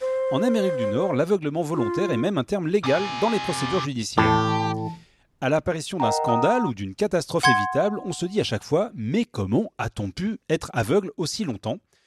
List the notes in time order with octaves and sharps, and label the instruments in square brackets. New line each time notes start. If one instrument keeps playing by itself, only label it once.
[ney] C5
F4
[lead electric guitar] C3 G#5
[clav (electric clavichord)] A2 [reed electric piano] E3 A5 [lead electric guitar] G4
[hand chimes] A#4 D#5 F#5 G5 A#5
F#5 A#5 D#6
[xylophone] F#5 C6 G#6